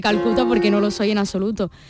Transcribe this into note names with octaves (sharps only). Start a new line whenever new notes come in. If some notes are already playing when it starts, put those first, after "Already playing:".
F3 A3 C#4 F4
D#4
F#4
G4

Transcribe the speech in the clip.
Calcuta porque no lo soy en absoluto.